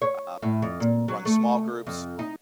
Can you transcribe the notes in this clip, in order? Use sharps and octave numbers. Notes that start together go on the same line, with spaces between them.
C#5
A2
F2
A#2
F#3
A3
F2
D#4